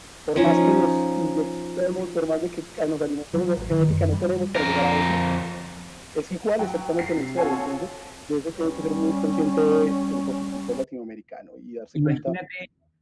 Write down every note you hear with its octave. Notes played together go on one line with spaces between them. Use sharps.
F3 C#4 D#4
F#3
A1
D#3
F#2
G3
F2 A#4
F#3 G5
C7
C3
C4 F4 F#4 A4 C#5 G#5
G3 C#4